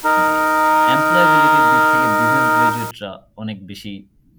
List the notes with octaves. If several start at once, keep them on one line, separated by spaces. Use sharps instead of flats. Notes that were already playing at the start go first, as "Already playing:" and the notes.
D#4 A#4